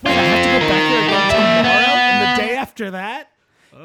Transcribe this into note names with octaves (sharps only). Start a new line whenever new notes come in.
C4 F4
D#4 A#4
G4 D5
A#3 E5
B3